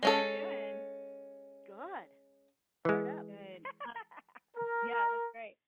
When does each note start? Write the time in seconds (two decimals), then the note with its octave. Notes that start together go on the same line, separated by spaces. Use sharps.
0.03 G#3 C#4 A4
2.85 E3 G#3
4.57 A#4